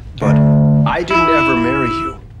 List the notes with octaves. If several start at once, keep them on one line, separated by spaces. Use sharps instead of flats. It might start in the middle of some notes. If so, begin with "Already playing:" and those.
D2
E4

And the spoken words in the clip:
but I didn't ever marry you.